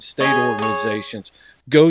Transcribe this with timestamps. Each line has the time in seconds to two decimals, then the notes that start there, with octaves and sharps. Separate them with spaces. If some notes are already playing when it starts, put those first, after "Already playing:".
0.20 G#4 C#5 D#5
0.58 G#4 C#5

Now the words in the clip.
state organizations go